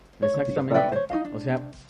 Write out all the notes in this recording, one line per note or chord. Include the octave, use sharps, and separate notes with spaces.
C#5
B4 D5 E5 G5
C5 C#5
D#4 F#4 D#5 F5
D4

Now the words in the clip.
Exactamente. O sea,